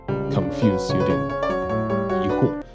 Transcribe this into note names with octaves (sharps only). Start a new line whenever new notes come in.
C#2 G3
C#3
D4
C#4
B4
F#3
C#2 C#5
B4
C#3 C#5
C#4 C#5
D5
F#3 C#5
A2 C#5
G3 C#5
F#4 C#5
D4 B4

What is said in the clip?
confuse，有点 疑惑。